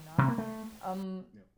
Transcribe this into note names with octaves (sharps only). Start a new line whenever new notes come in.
C3
A#3
A3